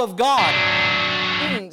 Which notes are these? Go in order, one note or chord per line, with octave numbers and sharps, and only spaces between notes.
F#3 D4